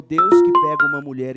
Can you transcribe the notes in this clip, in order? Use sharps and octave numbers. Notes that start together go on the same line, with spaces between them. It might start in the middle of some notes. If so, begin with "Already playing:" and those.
E6
F4
C6
F6